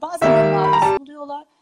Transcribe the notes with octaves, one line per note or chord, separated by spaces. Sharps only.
D#3 G3 A#3 E5
B5
A#5
G3 A5